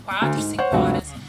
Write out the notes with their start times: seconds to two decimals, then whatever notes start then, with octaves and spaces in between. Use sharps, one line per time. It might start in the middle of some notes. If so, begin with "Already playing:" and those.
0.22 D2
0.36 G#2
0.58 C5 C#5 F#5 C#6
0.73 F1 G2 F3 G#3 F#4 F#5